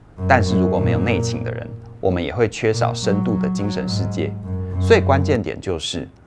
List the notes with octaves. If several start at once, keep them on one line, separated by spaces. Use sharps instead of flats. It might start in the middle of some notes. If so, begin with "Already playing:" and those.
F#2
F#2
A#2
A#2
F#3
F#3
F#3
G#2
F#2
F#2